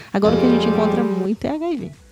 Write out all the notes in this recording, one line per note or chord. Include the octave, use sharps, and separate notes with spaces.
F2 G3 G#3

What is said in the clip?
Agora o que a gente encontra muito é HIV,